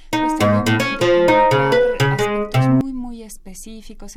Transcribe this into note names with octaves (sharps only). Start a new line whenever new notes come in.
D#4
G#2
A2
C#4
F3
D#4
C#3
B4
C#3
G#3
C3